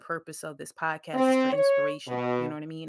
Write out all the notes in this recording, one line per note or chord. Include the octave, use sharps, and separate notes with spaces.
C4
C#5
B2